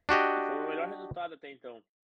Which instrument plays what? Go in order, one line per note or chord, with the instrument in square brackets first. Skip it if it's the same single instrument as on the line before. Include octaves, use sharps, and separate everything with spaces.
[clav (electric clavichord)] D4 F#4 G4 D#5